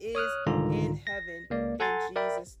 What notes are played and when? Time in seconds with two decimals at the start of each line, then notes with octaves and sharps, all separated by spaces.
0.15 C#5 D#6 F6 F#6
0.46 C2 G#2 D3 D#3 F4 A#5
1.07 A#6
1.50 C#2 A#3 D5
1.80 A4 F#5 G#5 A#5 C6 A6
2.16 A#4 D5 E5 G5 B5